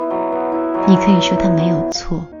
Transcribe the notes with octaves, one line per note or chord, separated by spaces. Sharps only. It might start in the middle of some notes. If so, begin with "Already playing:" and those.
Already playing: B3 E4
F#3
B3
E4
F#3
F#3
B3
E4
F#3